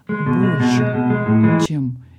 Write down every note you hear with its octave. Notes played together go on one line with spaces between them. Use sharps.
G#3
B2
G#3
B2
G#3
B2
G#3
A2
E3 G#3